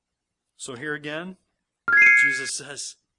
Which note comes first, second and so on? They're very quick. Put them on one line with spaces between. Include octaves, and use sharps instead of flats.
F6 G#6 C7 D#7 C#7